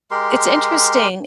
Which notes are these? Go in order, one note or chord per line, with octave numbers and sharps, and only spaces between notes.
G#3 G4 A#4 C6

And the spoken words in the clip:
it's interesting.